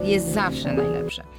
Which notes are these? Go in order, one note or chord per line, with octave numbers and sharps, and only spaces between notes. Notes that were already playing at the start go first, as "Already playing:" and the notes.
Already playing: D2 D4
E3
D2
C3
E2 D4
G#4
E2